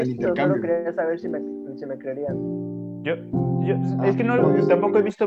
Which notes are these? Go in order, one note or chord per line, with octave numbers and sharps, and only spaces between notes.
G3 A#3 F4
A#3 D4 G4
A#2 F3 A#3 D4 G4
C3 F3 C4
G3 D4 F4 G#4 C5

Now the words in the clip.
el visto, solo intercambio. quería saber si me, si me creerían. Yo, yo, es que no, no, yo sí tampoco he visto